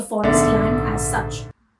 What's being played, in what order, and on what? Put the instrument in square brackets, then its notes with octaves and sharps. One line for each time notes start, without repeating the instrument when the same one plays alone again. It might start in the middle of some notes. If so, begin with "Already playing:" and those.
[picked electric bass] A#1 B3 C#4 [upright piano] G#2 E5 A6 [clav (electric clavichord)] D3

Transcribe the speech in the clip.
forest land as such.